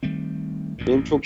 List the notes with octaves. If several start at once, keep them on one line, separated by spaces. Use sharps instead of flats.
D#3 G3 A3 C4
A1 F#2 A#2